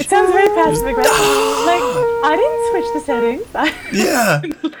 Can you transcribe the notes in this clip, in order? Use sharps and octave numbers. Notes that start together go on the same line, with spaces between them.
F#4
G#4
A4
A#4
A#4
A4
G#4
A4
A4
A#4
B4
B4
A#4
A#4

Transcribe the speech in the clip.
It sounds very passive aggressive. Ah! like I didn't switch the settings. Yeah.